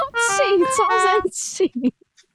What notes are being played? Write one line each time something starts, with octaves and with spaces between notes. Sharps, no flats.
A#4
G4
C5
C#6
F#4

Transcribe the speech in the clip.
气，超生气。